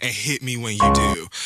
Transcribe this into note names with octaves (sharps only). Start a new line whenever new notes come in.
C#2 F5 A5 C6 C#6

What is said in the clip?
and hit me when you do.